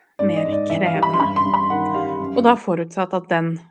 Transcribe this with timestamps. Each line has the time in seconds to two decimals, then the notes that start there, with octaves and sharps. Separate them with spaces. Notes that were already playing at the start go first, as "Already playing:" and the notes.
0.19 G#2 D5
0.36 D#5
0.45 G#2
0.53 D5
0.70 E3 E5
0.86 F5
0.95 G3
1.03 B5
1.14 C6
1.20 G2 B5
1.36 C6
1.45 G2
1.54 B5
1.70 D#3 F#5
1.94 G3 F5
2.20 F#2